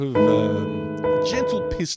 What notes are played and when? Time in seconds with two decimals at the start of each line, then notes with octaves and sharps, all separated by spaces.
0.15 G#2 D#3 A3 B4
1.04 B4
1.33 B4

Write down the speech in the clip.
of um, gentle piss